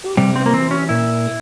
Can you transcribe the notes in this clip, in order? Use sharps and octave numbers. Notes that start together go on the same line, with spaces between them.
C3 G3
C4
A#3
E3 C4
C#4
A#2 E4